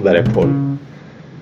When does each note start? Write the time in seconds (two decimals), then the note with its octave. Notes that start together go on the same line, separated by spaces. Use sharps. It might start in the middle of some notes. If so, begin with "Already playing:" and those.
0.17 B2
0.25 G#3
0.34 F#3
0.42 C#3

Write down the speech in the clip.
بر پل.